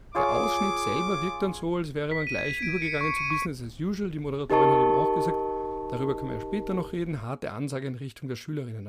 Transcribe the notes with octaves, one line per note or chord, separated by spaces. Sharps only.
F4 G#4 C#5 D6
B6
D#7
G#6
D7
C#7
C#6
D#7
C#6
D#4 G4 A#4 D#5 A5 C#6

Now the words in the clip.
der Ausschnitt selber wirkt dann so, als wäre man gleich übergegangen zu Business as usual. Die Moderatorin hat eben auch gesagt, darüber können wir ja später noch reden, harte Ansage in Richtung der Schülerinnen.